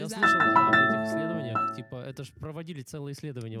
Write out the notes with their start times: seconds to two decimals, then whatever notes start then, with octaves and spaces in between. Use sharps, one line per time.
0.23 E4 E6 A6
0.40 A2 E6 A6
0.56 B5 E6
0.67 A2
0.73 E6 A6
0.89 A3
1.11 E4
1.33 A2
1.55 E6